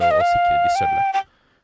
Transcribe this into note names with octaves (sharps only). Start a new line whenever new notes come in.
F5
D#5
F5
G5
G5